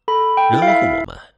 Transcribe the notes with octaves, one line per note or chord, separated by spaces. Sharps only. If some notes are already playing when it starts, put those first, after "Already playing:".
A4 B5
G5
E4
F5
E5